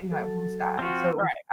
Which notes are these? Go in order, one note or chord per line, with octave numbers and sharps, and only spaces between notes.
F#3 A4
F3 C4 F4 F#4